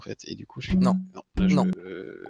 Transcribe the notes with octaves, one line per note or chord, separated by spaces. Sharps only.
F#3
F#3